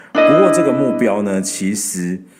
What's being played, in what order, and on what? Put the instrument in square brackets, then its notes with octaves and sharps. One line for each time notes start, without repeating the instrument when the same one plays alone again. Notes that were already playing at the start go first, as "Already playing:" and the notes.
[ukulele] D4 E4 D#5